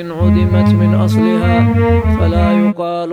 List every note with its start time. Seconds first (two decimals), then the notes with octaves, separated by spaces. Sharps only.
0.20 F#2 G#3
0.30 F2
0.40 F#2
0.50 G2 G#3
0.65 G#2
0.81 G#3
1.11 A3
1.43 F#2 A#3
1.58 G#2
1.73 G2 A#3
1.89 F2
2.04 E2 A3
2.19 F2
2.35 E2 G#3